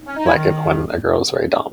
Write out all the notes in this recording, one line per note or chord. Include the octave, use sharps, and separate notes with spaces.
C#4
D#4
E4
D#3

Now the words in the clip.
like it when a girl is very dumb.